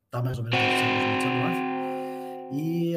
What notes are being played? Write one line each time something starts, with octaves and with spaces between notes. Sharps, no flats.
C4 F#4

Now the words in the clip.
tá mais ou menos na edição de 2019. E